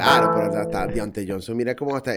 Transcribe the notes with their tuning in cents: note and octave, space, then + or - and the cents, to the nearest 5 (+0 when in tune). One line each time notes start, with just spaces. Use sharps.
E3 +20 A3 +0